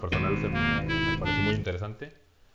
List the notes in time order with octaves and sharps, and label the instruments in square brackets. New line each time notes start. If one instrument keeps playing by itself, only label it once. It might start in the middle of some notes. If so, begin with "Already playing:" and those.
[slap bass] G#1 G#2 B2
[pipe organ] A#3
E4
D4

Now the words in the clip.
personal se me, me pareció muy interesante